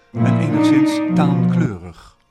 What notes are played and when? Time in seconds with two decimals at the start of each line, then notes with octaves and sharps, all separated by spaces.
0.15 A#2 F3 E4
0.52 D4 D#4
1.07 B2 F3